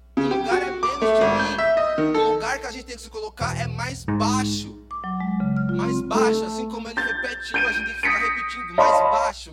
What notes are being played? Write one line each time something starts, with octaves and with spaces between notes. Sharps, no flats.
C#3
G4
F#4
D6
A3
G#1
G6
E5
D#5
D#3
A4
E1
G#2
D6
F#3
G#3
C#3
F6
F4
C4
A3
G6 A6
G6 D7 D#7
D#6 A#6 B6 C#7 D7
C#5 D#5 F5 A5 B5 C6